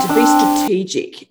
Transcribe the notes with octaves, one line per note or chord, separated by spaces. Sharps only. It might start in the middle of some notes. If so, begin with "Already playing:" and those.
Already playing: C4
D4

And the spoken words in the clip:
to be strategic